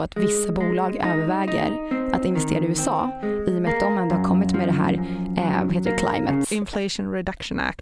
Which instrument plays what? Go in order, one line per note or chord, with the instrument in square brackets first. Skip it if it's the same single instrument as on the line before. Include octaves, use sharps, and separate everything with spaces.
[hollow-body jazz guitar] G#3
G#3
D#4
D#4
C4
D#3
C4
G#3
A#3
F#2
F3
F#2
F#3
A#3
C#3